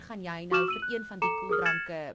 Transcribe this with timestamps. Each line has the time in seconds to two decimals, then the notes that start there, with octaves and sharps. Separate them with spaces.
0.51 F#4 C#6 D6 F6 E7 F#7
0.68 E6 D#7 F#7
0.82 F#6
1.22 A4 A#5 D6 C#7 E7
1.49 G#4 A#4 D#6 F6
1.65 F6 G#6 A6 C#7 E7 F#7